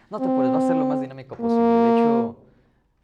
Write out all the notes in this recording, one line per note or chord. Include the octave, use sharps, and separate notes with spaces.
C4
A#3